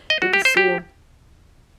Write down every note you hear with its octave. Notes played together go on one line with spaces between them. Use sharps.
D#5
F#4
G4
C5
G4